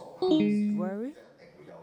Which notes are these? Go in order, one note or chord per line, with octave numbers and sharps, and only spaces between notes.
F#4
D#4
G#3